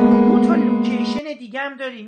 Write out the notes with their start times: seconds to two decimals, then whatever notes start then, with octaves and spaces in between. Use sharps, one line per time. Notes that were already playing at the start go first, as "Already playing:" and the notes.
Already playing: G#3 A#3 B3
0.11 B3